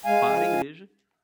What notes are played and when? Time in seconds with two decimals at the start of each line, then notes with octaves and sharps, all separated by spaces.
0.05 G#3 F5 G#5
0.29 F3